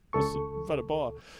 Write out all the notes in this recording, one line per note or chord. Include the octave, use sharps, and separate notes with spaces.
C#2 A4 C#6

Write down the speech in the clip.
Och så var det bara.